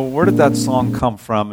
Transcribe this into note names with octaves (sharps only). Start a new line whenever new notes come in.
A#2 G#3 A#3 D4
C4
A#2 G#3 C4